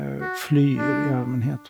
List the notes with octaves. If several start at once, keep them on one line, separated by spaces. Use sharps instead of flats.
F#4
D4